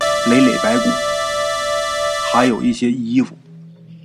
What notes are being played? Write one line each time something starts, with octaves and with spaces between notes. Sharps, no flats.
D5 E5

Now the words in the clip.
累累白骨，还有一些衣服。